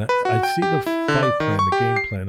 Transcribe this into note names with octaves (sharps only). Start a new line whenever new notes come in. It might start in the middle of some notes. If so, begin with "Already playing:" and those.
B4
F#4
G5
G4
E4
D3
D5
D#3
C#6
G4
C7